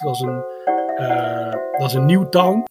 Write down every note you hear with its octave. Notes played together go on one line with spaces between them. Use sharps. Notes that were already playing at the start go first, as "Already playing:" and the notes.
Already playing: F#5
F#4 A4 C5
E4 G4 C5 D5 F#5
D5
E5
E5
E4 B4 D5 F#5
E5
D5
F#4 C5 E5
D5 F#5
F#4 A4 C5
D4 F#4 A4 F#5
E5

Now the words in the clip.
Dat is een, uh, dat is een town.